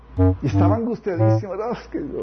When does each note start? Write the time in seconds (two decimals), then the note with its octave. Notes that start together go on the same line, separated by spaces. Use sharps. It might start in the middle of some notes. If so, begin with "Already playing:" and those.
0.19 F#2
0.51 G2
1.16 A2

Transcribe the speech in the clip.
Y estaba angustiadísimo, Es que